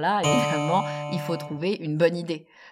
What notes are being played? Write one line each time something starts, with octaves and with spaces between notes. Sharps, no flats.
D3 D#5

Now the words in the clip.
là. Évidemment, il faut trouver une bonne idée,